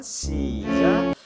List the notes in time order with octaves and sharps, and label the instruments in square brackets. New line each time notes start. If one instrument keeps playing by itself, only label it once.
[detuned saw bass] C#2
[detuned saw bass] F3 [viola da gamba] A3 C#4